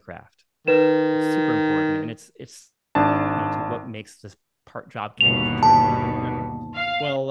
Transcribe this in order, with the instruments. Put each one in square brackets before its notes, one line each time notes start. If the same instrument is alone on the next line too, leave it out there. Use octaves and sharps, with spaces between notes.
[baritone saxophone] D#3 [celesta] B4 E7
[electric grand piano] G#1 D4 A5
[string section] G1 D#2 B2 [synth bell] F7
[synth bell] A5
[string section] F5